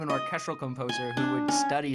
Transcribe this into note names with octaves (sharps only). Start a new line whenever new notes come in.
D#5
G#5
D4
C#4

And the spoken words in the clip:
an orchestral composer who would study